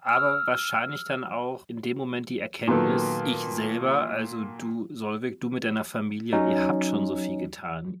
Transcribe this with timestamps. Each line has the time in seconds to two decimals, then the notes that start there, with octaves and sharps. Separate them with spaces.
0.09 E6 F6
2.67 A#2 D#3 F#3 B3 A4
6.33 F#3 C#4 D#4